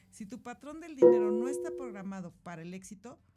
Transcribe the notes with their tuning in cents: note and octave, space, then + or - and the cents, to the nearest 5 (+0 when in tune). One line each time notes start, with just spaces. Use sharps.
F4 +35 B4 +0